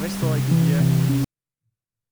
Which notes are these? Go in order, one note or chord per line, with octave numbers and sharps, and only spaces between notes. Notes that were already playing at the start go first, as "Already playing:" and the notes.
Already playing: G3
C3
E3
C3
C#4